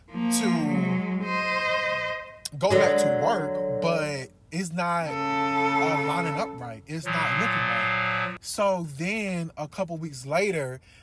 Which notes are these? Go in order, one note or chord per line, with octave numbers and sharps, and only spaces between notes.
F3 A#3
F#3 G#3
C5 D#5
D3 F#3 G#3
C#3 A4
A#2 F3 F#3